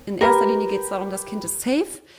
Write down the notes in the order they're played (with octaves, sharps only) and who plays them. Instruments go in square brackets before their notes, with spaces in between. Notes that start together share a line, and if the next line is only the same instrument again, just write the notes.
[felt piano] G4 B4 B5 [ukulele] A#4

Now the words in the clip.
In erster Linie geht es darum, das Kind ist safe,